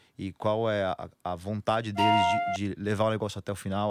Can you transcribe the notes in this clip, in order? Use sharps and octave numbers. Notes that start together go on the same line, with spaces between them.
F5 A#5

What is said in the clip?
e qual é a, a vontade deles de, de, levar o negócio até o final,